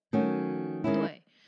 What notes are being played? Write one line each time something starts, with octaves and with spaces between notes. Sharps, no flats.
D#3 A3 C#4 F#4
D#3 G#3 C#4 E4